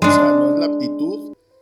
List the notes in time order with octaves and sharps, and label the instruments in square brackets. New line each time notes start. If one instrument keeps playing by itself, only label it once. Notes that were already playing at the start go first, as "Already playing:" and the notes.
[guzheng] G#3 D4